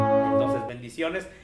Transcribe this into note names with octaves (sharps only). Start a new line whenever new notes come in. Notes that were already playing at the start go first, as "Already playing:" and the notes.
Already playing: A2 C#4